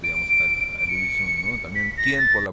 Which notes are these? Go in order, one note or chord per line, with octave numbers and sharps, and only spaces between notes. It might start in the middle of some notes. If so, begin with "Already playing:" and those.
D7
D7
C#7
B6
A#6
A6